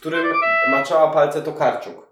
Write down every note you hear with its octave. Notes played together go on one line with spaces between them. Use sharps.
C5
D5
D6
E5